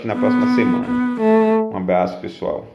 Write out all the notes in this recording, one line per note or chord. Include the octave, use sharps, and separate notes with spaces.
B3
B3
A3